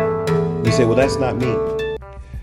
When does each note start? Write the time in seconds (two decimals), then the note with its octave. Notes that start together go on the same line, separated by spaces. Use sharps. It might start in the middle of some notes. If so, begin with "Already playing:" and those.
Already playing: E2 E3 A3 E5
0.27 E2
0.65 E3 A3
1.02 G2
1.40 D3 A3
1.79 A5